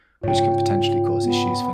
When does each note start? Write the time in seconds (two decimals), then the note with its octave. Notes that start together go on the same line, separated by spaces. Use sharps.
0.23 G#2 C#3 F4 C#5 G5
1.23 B3